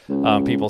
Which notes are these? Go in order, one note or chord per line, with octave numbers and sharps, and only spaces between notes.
C#2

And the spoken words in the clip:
um, people